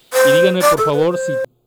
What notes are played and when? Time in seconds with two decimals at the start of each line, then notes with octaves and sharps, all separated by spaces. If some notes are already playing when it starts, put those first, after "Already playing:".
0.13 C5
0.61 D5
0.78 A4
0.94 B4
1.10 C5